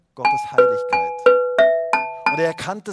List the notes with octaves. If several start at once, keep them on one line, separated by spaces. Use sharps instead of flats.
G#5
B4
G#5
B4
E5
A5
A5